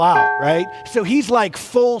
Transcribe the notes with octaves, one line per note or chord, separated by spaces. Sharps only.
G#4 F#5 A5 G6